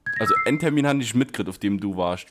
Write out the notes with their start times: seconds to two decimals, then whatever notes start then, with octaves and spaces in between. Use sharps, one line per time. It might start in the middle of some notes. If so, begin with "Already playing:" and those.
0.06 G#6
0.16 A#6
0.26 E6
0.36 C7